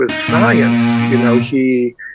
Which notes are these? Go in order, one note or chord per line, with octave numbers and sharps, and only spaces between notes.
D#4
A#2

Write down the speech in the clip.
his science, you know, he